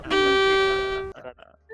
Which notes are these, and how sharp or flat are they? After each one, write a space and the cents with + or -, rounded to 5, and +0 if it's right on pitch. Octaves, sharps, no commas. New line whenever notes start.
G4 -20